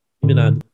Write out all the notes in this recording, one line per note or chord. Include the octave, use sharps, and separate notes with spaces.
A2 D3